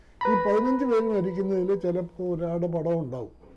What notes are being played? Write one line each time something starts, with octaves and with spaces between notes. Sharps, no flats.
B4 A#5 B5